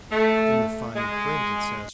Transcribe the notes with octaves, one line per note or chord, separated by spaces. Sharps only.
A3
G#3